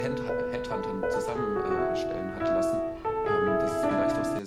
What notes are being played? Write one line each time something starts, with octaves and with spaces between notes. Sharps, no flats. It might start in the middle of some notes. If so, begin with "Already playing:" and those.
Already playing: B3 A4 B4
B4
A4
B4
A4
G#4
F#4
F#4
E4
E4
A4
G#4
E4
E4
D4
E4
E4